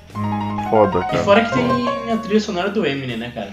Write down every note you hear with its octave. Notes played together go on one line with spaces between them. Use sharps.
G#2 C6
A#5
G#5
A#5
C6
G#5
F#5
F5
C5
A#5
F#5
D#5
G#2
F5
C3 C5
C5
C#5